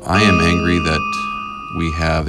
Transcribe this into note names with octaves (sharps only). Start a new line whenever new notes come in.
G#3 D6 D#6 D#7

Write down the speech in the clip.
I am angry that we have